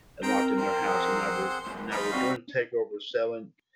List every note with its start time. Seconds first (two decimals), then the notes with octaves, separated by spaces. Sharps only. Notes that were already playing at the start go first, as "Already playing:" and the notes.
0.23 C4 D#4 A#4 G5 A#5
0.58 F3 C5 G5 A#5
0.85 C4 G#4 F#5
1.66 C#2 F#2
1.92 D#4 F4 A#4 B5
2.12 G3 C4 F#4 F5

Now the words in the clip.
and locked in their house, and we're and now we're doing takeover, selling